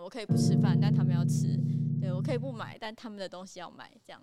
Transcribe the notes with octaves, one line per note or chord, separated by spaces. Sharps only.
A#2 D3 E3 F#3 A#3